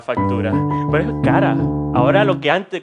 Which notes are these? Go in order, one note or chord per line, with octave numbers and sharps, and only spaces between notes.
G2 B5
D3 B5
B5
D2
C#3 E3
D2
C#3 E3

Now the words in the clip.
factura. Pero es cara. Ahora lo que antes